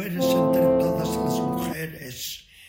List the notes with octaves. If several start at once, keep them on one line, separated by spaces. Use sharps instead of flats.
A2 F3 A3 C4
B3